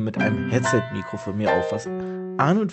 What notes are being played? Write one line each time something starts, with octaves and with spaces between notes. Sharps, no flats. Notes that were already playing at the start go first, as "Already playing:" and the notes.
G2 C3 B3 G6 D7
E5 A#5 C6 F#6 A6
A#4 C5 D#5 G5 A5 A6
F#3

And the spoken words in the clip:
mit einem Headset-Mikro von mir auf, was an und